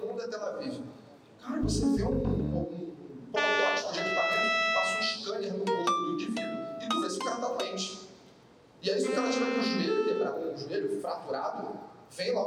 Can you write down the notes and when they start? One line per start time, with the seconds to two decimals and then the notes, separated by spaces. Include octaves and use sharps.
1.63 G#1
1.83 C#4
1.97 A#1
2.11 F#1
2.25 F#1
2.39 D2
3.37 D4
3.98 E5
5.67 A#4
5.87 D6
6.36 E5
6.90 D#6
7.20 C6
7.60 D#6
9.04 C4
9.87 A4